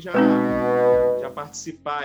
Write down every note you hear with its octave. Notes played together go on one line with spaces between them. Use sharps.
B2 G#3 C4 D#4